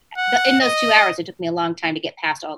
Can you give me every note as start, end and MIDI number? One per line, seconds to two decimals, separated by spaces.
0.17 0.59 78
0.61 1.14 75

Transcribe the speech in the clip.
the in those two hours it took me a long time to get past all